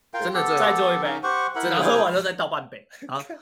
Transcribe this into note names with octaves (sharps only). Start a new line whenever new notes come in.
F4 A#4 F5 G5
B3 G4 A4
C#4 D#4 A#4
G4 C5 F#5 C#6
E4 A#4 F#5 B5
E4 G#4 G5 G#5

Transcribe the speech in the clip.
真的最后再最后一杯，然后喝完之后再倒半杯，好，